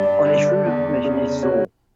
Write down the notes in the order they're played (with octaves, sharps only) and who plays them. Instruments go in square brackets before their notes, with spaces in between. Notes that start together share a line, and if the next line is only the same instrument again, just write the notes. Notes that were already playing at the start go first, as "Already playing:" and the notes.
Already playing: [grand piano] G2 [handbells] D5
[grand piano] D3
E2
C#3
[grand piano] F#4 [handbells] C#5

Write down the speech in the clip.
Und ich fühle mich nicht so,